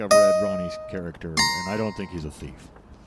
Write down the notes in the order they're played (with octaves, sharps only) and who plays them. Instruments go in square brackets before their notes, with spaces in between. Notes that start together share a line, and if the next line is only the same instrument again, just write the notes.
[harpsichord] D#5
A#5 C6